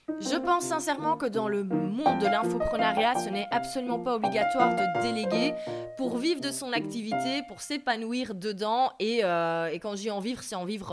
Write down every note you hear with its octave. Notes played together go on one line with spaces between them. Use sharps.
D#4
A#3 C4
F4
C3
D#3 A#3
C3
D#3 A#3
F2 G5
F5
F3 A#3
D#5
D#5
F2 F5
G5
F3 A#3 G5
F5
C3 F5
F3 A#3
C3 G5
F5
F3 A#3 F5
F5
A#2 F5
C5
F3 A#3 D#5
A#2
F3 A#3
C3
D#3 G3
C3 F5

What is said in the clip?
Je pense sincèrement que dans le monde de l'infoprenariat, ce n'est absolument pas obligatoire de déléguer pour vivre de son activité, pour s'épanouir dedans. Et, euh, et quand dis en vivre, c'est en vivre.